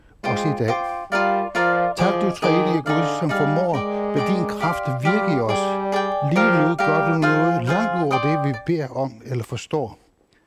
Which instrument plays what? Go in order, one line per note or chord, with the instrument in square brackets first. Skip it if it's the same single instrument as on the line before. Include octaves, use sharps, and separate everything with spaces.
[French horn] G#3 [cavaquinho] F4 C5 G5 D6
[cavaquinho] F4 C5 G5 D6
[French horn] G3 [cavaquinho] F4 A#4 D5 F5
[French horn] F3 [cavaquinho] F4 A#4 D5 F5
[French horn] F3 [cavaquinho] G#4 D#5 G#5 D6
[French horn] D#3 [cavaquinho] G#4 D#5 G#5 D6
[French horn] D3 [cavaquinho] D#4 G#4 D5 F5
[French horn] G3 [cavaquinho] D#4 G#4 D5 F5
[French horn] G#3 [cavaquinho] A#4 D5 G5 D6
[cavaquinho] A#4 D5 G5 D6
G4 D5 F5 C6
[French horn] G3 [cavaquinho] G4 D5 F5 C6
[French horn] G3 [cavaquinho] G#4 D5 G5
[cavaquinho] G#4 D5 G5
[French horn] F3 [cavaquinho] G4 A#4 F5
[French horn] G3 [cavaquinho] G4 A#4 F5
[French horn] F3 [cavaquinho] F4 G#4 C5 F5
[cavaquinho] F4 G#4 C5 F5
D5 G5 C6 D#6
D5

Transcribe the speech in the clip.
også i dag. Tak, du treenige Gud, som formår med din kraft at virke i os. Lige nu gør du noget langt over det, vi beder om eller forstår.